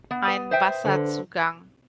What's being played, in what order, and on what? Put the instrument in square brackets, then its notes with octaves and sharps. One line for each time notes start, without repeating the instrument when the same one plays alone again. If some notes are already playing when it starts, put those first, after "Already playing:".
[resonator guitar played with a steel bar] B3
[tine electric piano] B4 D#6
[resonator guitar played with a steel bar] C5 E5 G5
[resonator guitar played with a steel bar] D3 [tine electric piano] A4 B4 C5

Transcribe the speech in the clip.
einen Wasserzugang